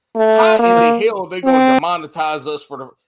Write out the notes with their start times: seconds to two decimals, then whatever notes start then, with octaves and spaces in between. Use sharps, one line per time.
0.16 A3
0.59 A#3
1.45 C4